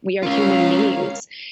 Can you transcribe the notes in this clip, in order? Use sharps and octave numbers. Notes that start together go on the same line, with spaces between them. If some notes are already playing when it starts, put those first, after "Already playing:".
C#4 F4 A#4 C#5 F5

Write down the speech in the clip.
We are human beings.